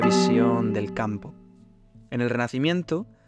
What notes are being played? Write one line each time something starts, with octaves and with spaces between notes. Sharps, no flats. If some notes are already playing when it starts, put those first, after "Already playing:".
F#3 B3 G4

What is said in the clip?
visión del campo. En el Renacimiento,